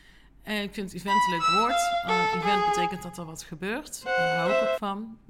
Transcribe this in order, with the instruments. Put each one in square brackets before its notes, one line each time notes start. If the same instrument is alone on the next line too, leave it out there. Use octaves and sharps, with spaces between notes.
[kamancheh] B5
E6
F5
A4
G#4
[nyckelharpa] C5 F#5
C5 E5